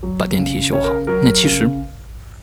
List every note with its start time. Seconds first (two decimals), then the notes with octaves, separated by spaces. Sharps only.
0.03 F#3
0.38 C#3
0.73 C#3 C#5
0.84 A#4
1.07 F#3 A#4
1.43 C#3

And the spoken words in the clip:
把电梯修好。那其实。